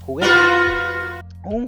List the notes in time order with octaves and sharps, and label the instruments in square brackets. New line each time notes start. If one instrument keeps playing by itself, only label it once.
[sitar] F4 F#4 B4